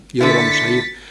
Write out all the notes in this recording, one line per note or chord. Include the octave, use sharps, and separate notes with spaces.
D3 E4 A6 B6 C#7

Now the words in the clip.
y ahora vamos a ir